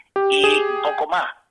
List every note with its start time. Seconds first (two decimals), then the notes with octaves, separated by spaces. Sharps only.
0.16 G4
0.44 G#4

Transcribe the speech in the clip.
y poco más.